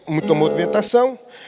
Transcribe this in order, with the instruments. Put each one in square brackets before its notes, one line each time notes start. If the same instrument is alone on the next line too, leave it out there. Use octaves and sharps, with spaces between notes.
[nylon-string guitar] G#3 B3 C#4
[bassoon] D2